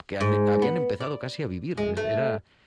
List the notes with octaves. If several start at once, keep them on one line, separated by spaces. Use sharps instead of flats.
G#2
B3
D5
G#3
A3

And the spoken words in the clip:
que habían empezado casi a vivir. Era